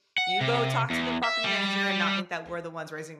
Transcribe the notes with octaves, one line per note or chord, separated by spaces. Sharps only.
F#5
C3
E2
E5
G3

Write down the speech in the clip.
you go talk to the property manager and not think that we're the ones raising